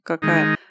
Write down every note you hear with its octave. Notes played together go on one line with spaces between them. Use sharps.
D#3 G#3 D#4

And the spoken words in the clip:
какая,